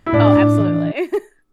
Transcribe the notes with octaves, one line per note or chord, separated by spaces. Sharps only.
E4
A2 D4
A2
E3